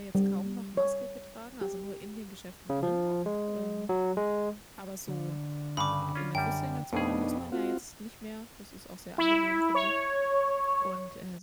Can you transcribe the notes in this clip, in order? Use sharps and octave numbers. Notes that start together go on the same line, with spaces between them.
G3
C#5
G4
C#3
F3
G#3
F#3
G#3
D3
G2 C#3 B5 D6
C#4 F4
F#2 G3 G5
F2 B2 B3 D4 D#4 G#4
C4 F4 F#4
E4
C#5